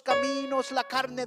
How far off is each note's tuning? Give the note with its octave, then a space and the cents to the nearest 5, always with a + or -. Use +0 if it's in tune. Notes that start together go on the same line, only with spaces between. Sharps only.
C#5 +10